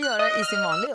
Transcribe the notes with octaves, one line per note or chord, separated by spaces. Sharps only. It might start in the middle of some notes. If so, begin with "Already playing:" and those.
F#6
D#5
F6
E6